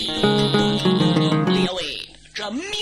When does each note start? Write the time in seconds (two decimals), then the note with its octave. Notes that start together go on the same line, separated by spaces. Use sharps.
0.08 D#3
0.23 C#3 G#3
0.38 C#3
0.54 C#3 G#3
0.70 C#3
0.85 F#3 G#3
1.00 D#3 F3
1.15 D#3 F3
1.31 D#3 G#3
1.47 F#3